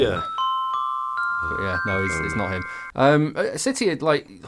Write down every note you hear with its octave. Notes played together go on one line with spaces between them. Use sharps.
E6
C6
D6
F6
G6
C#7
C7